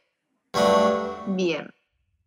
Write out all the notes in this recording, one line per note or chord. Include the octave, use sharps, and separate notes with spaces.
G2 F#3 A3 D4